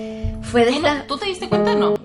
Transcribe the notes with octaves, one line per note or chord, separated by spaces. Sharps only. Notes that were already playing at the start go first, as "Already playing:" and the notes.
Already playing: A3
G#3